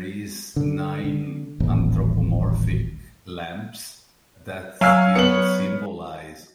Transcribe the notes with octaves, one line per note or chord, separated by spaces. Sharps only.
D3
D3
D#1 A1
F#3 C#5 F5 G#5 E6 F6
B3 C#7 F#7